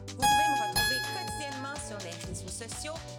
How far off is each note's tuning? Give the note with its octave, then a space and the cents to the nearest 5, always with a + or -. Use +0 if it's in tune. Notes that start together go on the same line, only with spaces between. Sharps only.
G#5 +0
G#5 +25